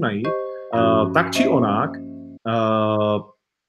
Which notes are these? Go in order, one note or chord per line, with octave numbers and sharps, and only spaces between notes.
G4 C5 D#5 C#6
G2 F3 C#4 F#4
A#3 C#4 C5 D#5 E5